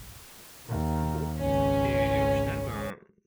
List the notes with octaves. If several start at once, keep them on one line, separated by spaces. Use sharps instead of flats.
D#2 D#3
G#1 C#2 C#4